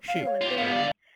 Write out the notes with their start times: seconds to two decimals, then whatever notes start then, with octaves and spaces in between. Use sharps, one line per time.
0.08 F5
0.25 C#5
0.42 F4 G4
0.58 G#2 B3 F5
0.71 D3 D5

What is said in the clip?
所以我们对于